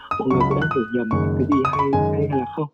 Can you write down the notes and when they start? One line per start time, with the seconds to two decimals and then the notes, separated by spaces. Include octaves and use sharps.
0.11 D#6
0.30 C#2 C#3 F#3 C#6
0.40 B5
0.51 C#6
0.62 F#6
0.71 D#6
1.11 F#1 F#2 D#3 G#3 C#6
1.52 C#6
1.65 D#6
1.73 C#6
1.79 B5
1.93 F#2 D#3 G#3 G#5
2.33 G#5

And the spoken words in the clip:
Mọi người có đang hiểu nhầm cái gì hay hay hay là không?